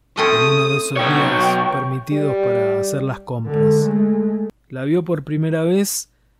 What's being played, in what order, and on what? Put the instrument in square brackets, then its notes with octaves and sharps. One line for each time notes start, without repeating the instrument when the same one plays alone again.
[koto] A3 C4 C#4 [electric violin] D#6
[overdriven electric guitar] B2 C#5 [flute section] G5 C#6
[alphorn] G3
[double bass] D3 G#3
G#3 A3